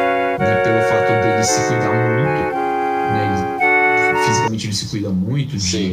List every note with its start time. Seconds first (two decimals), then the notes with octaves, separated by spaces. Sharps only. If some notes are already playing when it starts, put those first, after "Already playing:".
Already playing: C#4 F#4 B4 F5
0.38 F#4 A#4 C#5 F#5
1.45 D#4 F#4 A4 C5
2.25 G#5
2.51 C#4 F4 G#4 G5
3.58 D4 F#4 A4 F#5
4.12 A#5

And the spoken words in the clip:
né, pelo fato dele se cuidar muito, né, ele, fisicamente ele se cuida muito, Sim.